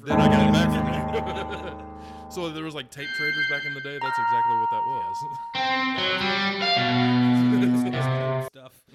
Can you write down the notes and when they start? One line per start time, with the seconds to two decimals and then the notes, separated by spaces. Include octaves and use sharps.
0.10 D#2 G#2 D#3 A3
3.01 G6 C7
4.02 A#5 F6
5.55 C4
5.98 F#3
6.21 G3
6.62 F5
6.77 B2
7.93 C3